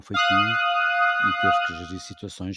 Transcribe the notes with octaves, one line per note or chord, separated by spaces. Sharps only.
F5 D#6 F#6